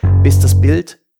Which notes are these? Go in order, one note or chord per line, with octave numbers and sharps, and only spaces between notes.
F#1